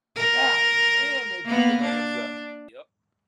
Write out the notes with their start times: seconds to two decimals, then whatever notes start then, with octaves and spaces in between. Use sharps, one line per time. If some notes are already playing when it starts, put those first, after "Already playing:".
0.16 A#4
1.46 A#3 B3
1.82 D4